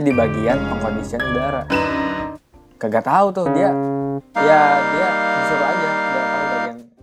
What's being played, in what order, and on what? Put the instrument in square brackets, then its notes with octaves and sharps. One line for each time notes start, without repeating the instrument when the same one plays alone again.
[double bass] F2 D3 [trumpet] G4 [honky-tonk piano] D7
[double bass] F1 G#3 [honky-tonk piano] C#4 [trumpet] F5
[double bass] D2 [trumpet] D5 [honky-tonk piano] G#6
[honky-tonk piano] F#2 B4 E7 [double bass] D4 D#4 [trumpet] A#5
[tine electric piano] C#3
[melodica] G3 A#3 D#4 F5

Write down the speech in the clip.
di bagian pengkondisian udara. Kagak tahu tuh dia ya dia disuruh aja kamu bagian